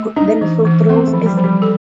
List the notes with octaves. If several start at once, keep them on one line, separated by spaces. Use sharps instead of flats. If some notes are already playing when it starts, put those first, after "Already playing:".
Already playing: A3
D4 D#4
E3
E3
B3 C4
A3
F3
G3
F3
G3
A4